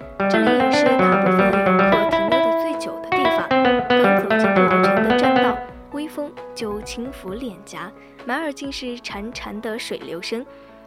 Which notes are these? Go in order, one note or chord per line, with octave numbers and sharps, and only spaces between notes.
G3
A3
B3
C4
D4
C4
F#3
G3
F#3
G3
G3
F#3
G3
E4
E4
E4
F#4
E4
C4
B3
B3
G3
A3
G3
F#3
F#3
G3
A3
B3
C4
B3